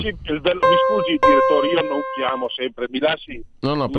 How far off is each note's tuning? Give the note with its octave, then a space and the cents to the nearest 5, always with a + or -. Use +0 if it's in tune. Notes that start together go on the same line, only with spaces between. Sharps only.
C5 +5
C5 +10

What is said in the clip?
sì, il Vel- mi scusi direttore, io non chiamo sempre, mi lasci No, no, due,